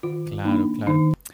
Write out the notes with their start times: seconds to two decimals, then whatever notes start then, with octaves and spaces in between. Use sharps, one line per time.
0.03 D#3 F4
0.45 A#3 D4 D#4
0.87 D#3 D#4